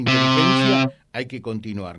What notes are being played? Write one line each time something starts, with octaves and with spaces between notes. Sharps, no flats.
C3